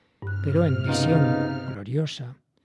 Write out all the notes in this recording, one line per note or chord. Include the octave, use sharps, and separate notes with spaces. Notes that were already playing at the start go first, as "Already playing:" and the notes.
G2 C3 F6 F#6
C#3 B3 D#4 F4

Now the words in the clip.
pero en visión gloriosa.